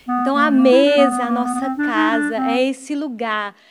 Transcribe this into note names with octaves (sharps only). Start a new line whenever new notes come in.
B3
A#3
A3
A#3
E4
D4
B3
B3
A#3
B3
B3
C4
D4
D#4
D4
C4